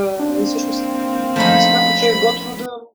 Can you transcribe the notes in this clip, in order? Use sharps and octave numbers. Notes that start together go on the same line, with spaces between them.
A#3 C4 D4
F3 A3 C#4 D#4 B5